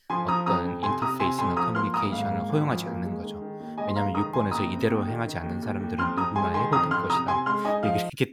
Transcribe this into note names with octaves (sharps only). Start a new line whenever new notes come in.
F3 G#5 C6
F3 A#5 D#6
F2 A#5 D#6
F2
C3 G#5 C6
C3 A#5 D#6
C3 G#5 C6
F2 G#5 C6
F3 A#5 D#6
A#3 C6 F6
G#1 A#5 D#6
G#2 F5
A#3
G#1
F3
A#3
G#3
D#3
D#3
D#2
G#3 D#5 G#5
C6
F1 F5 A#5
D#3 A#5 D#6
F1 G#5 C6
D#2 A#5 D#6
C4
D#2
D#3
D#3
D#2
D#2
D#2
F2 C6 F6
F2 A#5 D#6
G#3 G#5 C6
D#3 G#5 C6
F2 A#5 D#6
F2 C6 F6
C3 A#5 D#6
C3 G#5 C6
G#3 C6 F6
D#4 D#5 G#5
F3 F5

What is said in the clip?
어떤 인터페이스나 커뮤니케이션을 허용하지 않는 거죠. 왜냐하면 6 번에서 "이대로 행하지 않는 사람들은 누구나 해고될 것이다."고 얘기를 했기